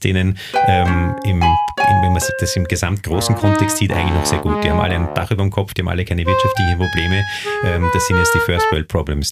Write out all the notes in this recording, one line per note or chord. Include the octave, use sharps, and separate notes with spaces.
B4 G5
C#4 C5
G#5 B5
C#5 G#5
C5
A#2
D#4
D2
G#3
D2
C5
G5
G#5
G#4
B4
A#4
A4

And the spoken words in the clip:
denen ähm, im, im, wenn man das im gesamtgroßen Kontext sieht, eigentlich noch sehr gut. Die haben alle ein Dach über dem Kopf, die haben alle keine wirtschaftlichen Probleme. Ähm, das sind jetzt die First World Problems.